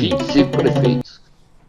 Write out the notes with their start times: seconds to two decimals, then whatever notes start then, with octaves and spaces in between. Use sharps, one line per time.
0.11 C#4
0.20 E4
0.29 D4
0.39 F#3
0.53 D3
0.59 E3
0.67 D3
0.76 C#3
0.85 B2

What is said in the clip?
25 prefeitos.